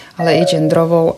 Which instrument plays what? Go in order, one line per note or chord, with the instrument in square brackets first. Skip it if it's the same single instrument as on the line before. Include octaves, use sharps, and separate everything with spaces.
[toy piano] F5
D#5
C#5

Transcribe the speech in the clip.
ale i genderovou.